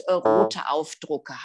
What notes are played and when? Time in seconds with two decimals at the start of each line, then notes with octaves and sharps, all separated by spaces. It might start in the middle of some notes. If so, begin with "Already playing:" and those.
0.25 A2